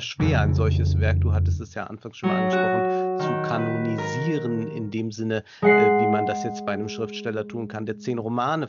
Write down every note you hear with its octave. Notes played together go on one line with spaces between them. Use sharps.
F2 C#3 E3 F#3
F#3
F#4
D#3
B4
A#4
G#3 F#5 C7